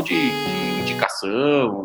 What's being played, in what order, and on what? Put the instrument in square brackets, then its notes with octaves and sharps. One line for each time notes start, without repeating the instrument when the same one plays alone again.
[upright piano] B3 [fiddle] G#4
[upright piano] D3
F#3
B3
B2